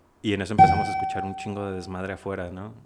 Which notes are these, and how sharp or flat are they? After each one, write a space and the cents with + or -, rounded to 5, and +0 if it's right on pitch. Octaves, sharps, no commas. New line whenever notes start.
G5 -40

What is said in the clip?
Y en eso empezamos a escuchar un chingo de desmadre afuera, ¿no?